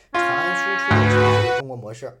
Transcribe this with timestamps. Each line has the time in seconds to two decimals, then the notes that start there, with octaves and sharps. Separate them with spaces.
0.14 C#4 F4
0.91 D2 G#2 F#4 B4